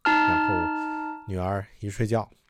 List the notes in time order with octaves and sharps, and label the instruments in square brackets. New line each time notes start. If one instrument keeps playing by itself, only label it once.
[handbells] D#4 A5 F6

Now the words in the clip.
然后女儿一睡觉，